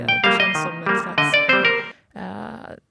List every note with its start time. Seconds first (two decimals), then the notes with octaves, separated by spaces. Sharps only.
0.09 G5
0.24 G3 A#3 F5
0.40 D#5
0.55 D#3
0.86 G3 A#3
1.18 D3 D#5
1.34 D5
1.49 G3 C4 C5
1.65 A#4